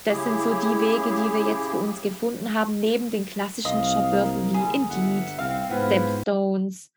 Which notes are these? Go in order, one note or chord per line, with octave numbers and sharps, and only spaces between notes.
C#3 E4 G4 G#4
C2 D#5 F5
A#3
D3 G3 G#4
G1 E5 F#5
C2 C4 F5
G#2 B3 E4 F4 B4 C5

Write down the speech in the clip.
Das sind so die Wege, die wir jetzt für uns gefunden haben, neben den klassischen Jobbörsen wie Indeed, Stepstones.